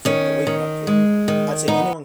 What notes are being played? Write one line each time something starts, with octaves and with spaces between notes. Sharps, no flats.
D#3 C#4
D#3
G#3
D#3
B3 D#4